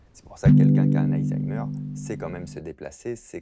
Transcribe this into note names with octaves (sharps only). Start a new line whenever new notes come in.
D3 G3 B3